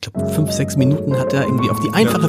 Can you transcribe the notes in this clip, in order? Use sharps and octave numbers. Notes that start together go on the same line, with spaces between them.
F#2 C#3 G#3 E5
D#5
G#2 F#3 A3 C#5
C5
C#5
A2 G#3 C6
C#6
C#6
A2 F#3 A3 D#6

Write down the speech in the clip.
glaube, fünf, sechs Minuten hat er irgendwie auf die einfache ja.